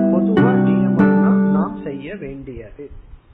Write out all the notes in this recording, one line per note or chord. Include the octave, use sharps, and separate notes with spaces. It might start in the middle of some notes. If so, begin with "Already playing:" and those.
Already playing: G3 B3 E4 B4 E5
C3 G3 D4 F#4
G3 D4 A4